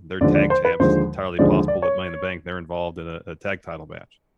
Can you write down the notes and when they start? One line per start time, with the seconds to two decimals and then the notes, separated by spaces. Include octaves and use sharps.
0.21 D#2 D3 F3 G#3 D5
0.35 D5
0.50 C5
0.65 B4
0.80 D#2 D3 F3 G#3 C5
1.39 D#2 D3 F3 G#3 D5
1.68 D5
1.82 C#5